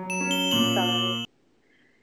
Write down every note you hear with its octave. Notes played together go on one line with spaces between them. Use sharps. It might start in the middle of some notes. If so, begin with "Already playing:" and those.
Already playing: F#3
E7
C#4
G7
A#2 F#7